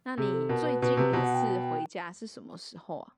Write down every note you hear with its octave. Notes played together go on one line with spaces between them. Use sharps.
C3 G#4
A4
B2 A#4
B4
B2 B4
C3 B4
B2 C5
F#5
G5